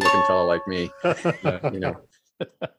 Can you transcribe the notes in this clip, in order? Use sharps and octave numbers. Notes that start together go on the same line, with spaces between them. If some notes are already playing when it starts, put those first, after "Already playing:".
C#5 A5